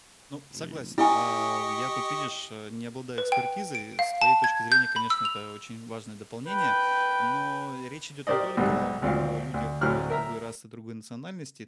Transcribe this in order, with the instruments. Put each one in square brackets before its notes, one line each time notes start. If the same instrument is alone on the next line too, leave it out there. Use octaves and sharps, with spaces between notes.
[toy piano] E4 G#5 [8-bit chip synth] G4 D#5 C#6
[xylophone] B4
G5
D7
F5
A5
G#6
G6
B5
E6
F7
[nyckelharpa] B4 G5
[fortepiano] G4 A#4 C5 D5 D#5
B1 G#2 C3 G3
G#1 D2 F3 F5
D2
D2 A2 F#3 C5 F6 F#6
A#4 E5 A#5